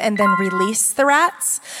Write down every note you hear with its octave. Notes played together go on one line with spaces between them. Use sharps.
C6 F6 B6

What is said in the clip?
and then release the rats.